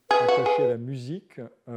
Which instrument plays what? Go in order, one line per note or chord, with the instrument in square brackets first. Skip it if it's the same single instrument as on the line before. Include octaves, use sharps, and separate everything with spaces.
[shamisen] G#4 [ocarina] B4
[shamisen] F#4
[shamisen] G#4 [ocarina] B4